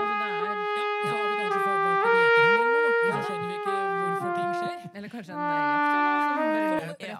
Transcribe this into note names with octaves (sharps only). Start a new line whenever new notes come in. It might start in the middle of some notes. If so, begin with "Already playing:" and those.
Already playing: G#4
G#4
G4
A#4
A#4
G#4
G4
F4
D4
D#4